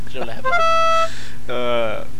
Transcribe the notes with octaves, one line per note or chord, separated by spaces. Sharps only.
C5
F5
E5